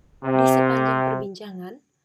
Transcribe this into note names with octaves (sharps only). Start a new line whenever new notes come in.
C3